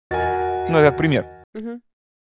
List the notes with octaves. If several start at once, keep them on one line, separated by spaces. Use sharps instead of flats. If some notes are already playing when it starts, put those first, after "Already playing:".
E2 F#4 A#4 D#5 G#5 A6